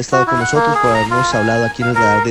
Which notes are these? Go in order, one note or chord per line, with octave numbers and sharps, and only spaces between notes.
F#4
E4
F#5
A#3
G#4
A#5
F4
G#5
F5
A#4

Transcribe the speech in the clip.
estado con nosotros, por habernos hablado aquí en el radar de